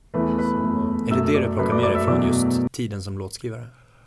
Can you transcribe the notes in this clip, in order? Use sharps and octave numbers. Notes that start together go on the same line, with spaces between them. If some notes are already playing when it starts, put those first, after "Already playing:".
E2 E3 A3 B4 B5
B4 B5
E2 E3 A3
F#2 F#3 A3 E5 E6
D5 D6
F#2 F#3 A3 B4 B5
D5 D6
D5 D6
E5 E6
E2 B2 F#3 A3 D5 D6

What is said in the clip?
Så, um, är det det du plockar med dig från just tiden som låtskrivare?